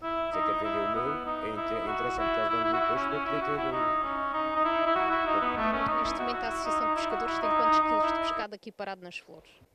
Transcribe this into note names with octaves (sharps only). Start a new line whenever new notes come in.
E4
D#4
E4
B3
D#4
E4
F#4
E4
E4
E4
F#4
E4
C#4
C#4
E4
F#4
E4
D#4
C#4
D#4
D#4
E4
E4
F#4
E4
D#4
B3
A3
C#4
D#4
E4
F#4
F#4
E4
D#4
D#4
E4
F#4
E4
D#4
D#4
D#4
E4